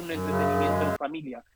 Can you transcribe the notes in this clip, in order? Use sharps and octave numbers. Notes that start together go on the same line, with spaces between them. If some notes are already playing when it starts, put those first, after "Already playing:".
F#2
C#3
F#2
G#3